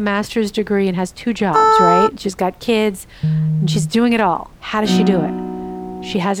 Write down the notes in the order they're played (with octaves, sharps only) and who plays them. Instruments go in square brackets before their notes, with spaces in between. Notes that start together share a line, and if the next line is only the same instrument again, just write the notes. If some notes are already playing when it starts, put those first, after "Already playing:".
[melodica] A4
[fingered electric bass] D#3
[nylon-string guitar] F#3 B3 D4 D#4 F4